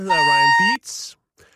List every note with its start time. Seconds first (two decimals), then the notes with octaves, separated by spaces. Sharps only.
0.10 A#5